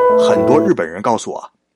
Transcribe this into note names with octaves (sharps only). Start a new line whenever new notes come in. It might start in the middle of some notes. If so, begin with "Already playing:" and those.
Already playing: B4 B5
A3
A2